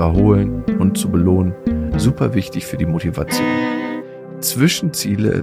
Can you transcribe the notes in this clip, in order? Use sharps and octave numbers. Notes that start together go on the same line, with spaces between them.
G#1 D3 B3
G3 A3
D#2 A#3
C#2 D#3 A3
B3 D#4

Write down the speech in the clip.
erholen und zu belohnen. Super wichtig für die Motivation. Zwischenziele